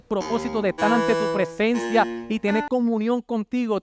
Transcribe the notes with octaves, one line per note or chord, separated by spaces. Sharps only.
D#2
E3
A#2
D4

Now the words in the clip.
propósito de estar ante tu presencia y tener comunión contigo?